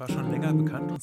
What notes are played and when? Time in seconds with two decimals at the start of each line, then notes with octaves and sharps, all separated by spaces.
0.09 D#3 F#3
0.27 D3 F3
0.44 D#3
0.78 D3 F3